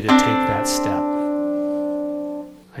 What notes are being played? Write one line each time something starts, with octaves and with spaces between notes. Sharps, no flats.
C4 D4